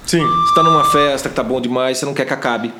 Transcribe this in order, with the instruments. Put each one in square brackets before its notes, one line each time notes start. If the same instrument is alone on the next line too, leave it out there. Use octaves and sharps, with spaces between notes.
[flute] D6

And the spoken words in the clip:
Sim. Você está numa festa que tá bom demais, você não quer que acabe.